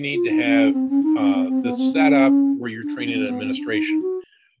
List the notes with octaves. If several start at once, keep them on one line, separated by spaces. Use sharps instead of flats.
F4
D#4
C#4
C4
C#4
D#4
C#4
C4
C4
B3
C4
C#4
D4
D4
C#4
C4
B3
C4
D4
D#4
D#4
F#4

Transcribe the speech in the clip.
need to have uh, the setup where you're training administration.